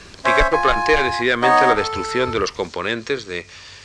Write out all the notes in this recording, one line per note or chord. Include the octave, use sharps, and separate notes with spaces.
C#4 C5 C#5 E5
F4 G#5
B3 D#4 C#5 D#5
A4